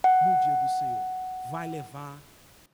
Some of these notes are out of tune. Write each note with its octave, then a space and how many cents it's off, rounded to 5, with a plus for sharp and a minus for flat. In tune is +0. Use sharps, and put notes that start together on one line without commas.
F#5 +5